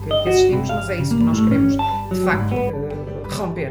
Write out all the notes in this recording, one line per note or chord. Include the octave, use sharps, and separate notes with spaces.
D#5
F#4
C3
F5
C#3
A#3
A2
C#4
A5
F#3
G#2
B3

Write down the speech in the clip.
que, que, assistimos, mas é isso que nós queremos de facto uh, romper.